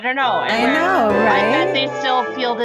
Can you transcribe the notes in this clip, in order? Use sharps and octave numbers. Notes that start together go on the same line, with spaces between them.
B2 F3 A4 B4
F#2 D#5 E5 G#5
C3 D4 F#4 B4 C5 A5
G#4
A4 D5 G#5
A2 F3 E4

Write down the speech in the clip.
don't know. I know, right? I bet they still feel the